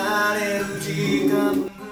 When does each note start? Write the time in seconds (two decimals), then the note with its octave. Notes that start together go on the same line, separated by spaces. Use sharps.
0.19 G6
0.73 D#3
1.06 C#4 D4 F#4 G4